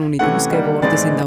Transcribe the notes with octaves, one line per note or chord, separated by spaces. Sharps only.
C3 E3 A3 C#4 F#5
D#3 G3 A#3
A2 E3 G#3 C4 D#4 D5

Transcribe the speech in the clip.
und nicht ausgegeben worden sind auch